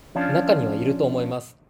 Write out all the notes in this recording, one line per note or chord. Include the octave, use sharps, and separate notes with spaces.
F3 C#4 D4 F4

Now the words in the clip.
中にはいると思います。